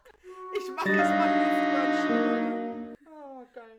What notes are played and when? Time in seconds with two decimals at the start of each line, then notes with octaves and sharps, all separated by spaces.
0.24 F#4
0.86 F#3 G3 D4 D#4 A6 A#6
0.99 F5
2.09 A#3